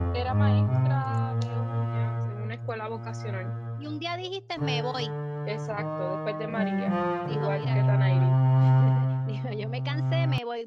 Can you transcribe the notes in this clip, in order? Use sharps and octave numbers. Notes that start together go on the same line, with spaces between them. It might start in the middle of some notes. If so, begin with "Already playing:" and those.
Already playing: F2
G#2
C3
A#2
A#2
D3
D3
D#3
G3
F3
D3
C3
C3